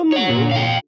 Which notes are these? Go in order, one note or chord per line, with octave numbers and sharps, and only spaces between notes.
C#5 F#5
A#2
F5 G5